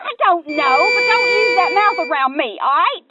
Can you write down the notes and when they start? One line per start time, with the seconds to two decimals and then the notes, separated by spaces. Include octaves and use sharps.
0.55 B4 D7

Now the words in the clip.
I don't know, but don't use that mouth around me, all right?